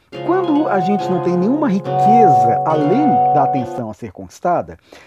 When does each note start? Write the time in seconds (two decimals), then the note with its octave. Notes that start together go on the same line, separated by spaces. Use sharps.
0.12 C#3 F3 G#3 F5
0.44 G#5
0.55 F#5
0.99 C#3 F3 G#3 G#5
1.84 C#3 F#3 B3
2.70 C#3 F#3 B3 F#5
2.81 F5
2.92 F#5
3.56 F3 B3